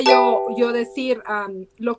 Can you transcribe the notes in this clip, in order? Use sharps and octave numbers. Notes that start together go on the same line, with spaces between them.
G4 B4 E5 G5 A5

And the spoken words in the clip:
yo, yo decir, lo